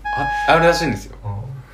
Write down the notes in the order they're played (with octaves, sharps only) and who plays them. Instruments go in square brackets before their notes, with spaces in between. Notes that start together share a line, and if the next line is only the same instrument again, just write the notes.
[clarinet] G#5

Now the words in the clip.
ああるらしいんですよ。あ